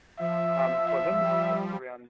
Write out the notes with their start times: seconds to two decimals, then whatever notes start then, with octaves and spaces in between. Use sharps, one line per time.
0.19 F3 E5
0.53 F3
0.87 F3 E5
1.21 G3